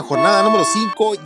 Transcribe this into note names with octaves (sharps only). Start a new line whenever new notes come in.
E4 A5 C#6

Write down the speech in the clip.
jornada número 5